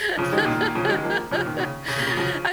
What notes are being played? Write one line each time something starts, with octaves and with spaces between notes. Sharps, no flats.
C#3 F3
D#3 G#3
A#2 D#3
C#3 F3
D#3 G#3
F3 A#3
C#3 F3
A#2 D#3
C#3
C#3
A#2
C#3
C#3 F3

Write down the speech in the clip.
Oh,